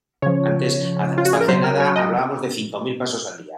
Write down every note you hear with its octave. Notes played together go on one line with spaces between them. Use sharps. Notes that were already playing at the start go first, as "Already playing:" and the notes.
C#3 F3 C#5
F4
F#4
G#4
A#4
C#3 F#3 C5
A#4
C#5
D#5